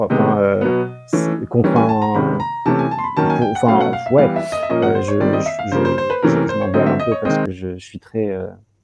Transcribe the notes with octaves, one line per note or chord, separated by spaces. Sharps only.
C3 D#3 G#3 B3 D#5
B2 F#3 B3
E3 A3 C#4
E3 G3 A#3 C#4
G#5
A5
A#5
C3 D#3 G#3 C#4 B5
A#5
C3 E3 A3 C#4 A5
G#5
A5
C6
B5
D#3 F#3 A#3 C#4 A5
G#5
G5
F#5
B2 F#3 A3 C#4 F5
F#5
F5
E5
E3 G3 B3 F5
E5
D#5
E5
A#2 F3 A#3 C#4 D#5
F#5
C5
C#5
D#3 G3 C4 D5
D#5
E5
F5
C#3 F3 A#3 C5
C5
C5
B4
C3 E3 A3 C#4 A#4
A#4
C5
C#5
D3 F#3 A3 C4 D#5
E5
D#5
C#5
D#3 G#3 C4 D#5